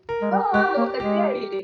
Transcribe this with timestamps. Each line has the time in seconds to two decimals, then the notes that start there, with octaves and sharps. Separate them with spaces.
0.09 A#4
0.22 G#3
0.31 G3
0.54 G#3 G4
0.77 A#3
1.00 G#3 G4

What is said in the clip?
Vamos lá, Lucas, e aí?